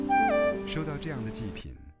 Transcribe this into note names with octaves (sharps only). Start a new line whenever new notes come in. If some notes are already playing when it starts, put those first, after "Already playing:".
Already playing: G3 C4 D4
G5
A3
D5
G3
A3